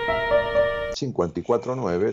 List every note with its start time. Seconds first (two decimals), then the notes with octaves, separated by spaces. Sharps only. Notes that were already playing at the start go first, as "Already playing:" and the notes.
Already playing: A#4
0.08 E5
0.31 D5
0.55 D5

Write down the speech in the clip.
549,